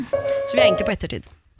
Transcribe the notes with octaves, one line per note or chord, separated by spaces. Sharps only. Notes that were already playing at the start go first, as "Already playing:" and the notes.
C#5
D#5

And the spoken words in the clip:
så vi er egentlig på ettertid.